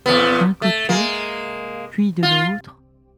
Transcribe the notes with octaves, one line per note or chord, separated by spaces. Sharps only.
E2 A#2 B3
A3
G#3 A#3
F4